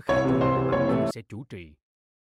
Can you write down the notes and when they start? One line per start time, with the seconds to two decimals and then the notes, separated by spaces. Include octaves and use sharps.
0.08 C2 C#5
0.25 C3 E3
0.40 C2 C5
0.56 C3 E3
0.72 F#1 C#5
0.87 C3 E3 A3